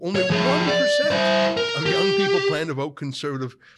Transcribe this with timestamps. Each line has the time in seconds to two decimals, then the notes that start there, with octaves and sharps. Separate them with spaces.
0.15 C#5
0.30 F3 G#4
0.68 D5
1.11 E4 C5
1.57 A#4
1.86 G4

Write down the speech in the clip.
Only 1% of young people plan to vote conservative